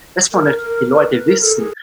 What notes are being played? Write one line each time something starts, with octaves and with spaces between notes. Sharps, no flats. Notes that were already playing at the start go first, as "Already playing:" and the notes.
A#4
A#4
B4
A#4
A4
G#4